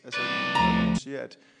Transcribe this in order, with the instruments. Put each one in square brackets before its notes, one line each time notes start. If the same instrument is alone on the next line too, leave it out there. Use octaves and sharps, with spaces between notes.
[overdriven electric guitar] C2 B4 [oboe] D5
[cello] D2 F3 [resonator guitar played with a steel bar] A#5